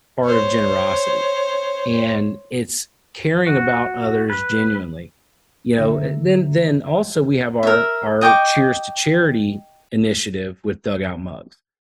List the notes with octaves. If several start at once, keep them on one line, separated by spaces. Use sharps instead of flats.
C5 C#5
F#4
B4
A#2 D3 A3 E5 A#5
A#4 E5
D#5 G5 C#6 D6